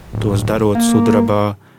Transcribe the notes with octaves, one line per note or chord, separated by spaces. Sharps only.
D1
A#3